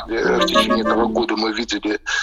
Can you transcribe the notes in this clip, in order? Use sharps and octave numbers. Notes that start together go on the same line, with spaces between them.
F#3
E4 C5 D5
A3 C#5 D#5
A3 C#5 D#5
E4 C5 D5
A3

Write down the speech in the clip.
Э, в течение этого года мы видели